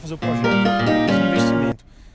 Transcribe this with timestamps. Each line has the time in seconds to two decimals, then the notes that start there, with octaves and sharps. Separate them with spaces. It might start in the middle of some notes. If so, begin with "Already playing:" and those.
0.22 A#2 G#4 C5
0.44 G4 A#4
0.51 G3
0.65 F4 G#4
0.79 A#2
0.86 D#4 G4
1.07 G3 C#4 F4
1.36 A#2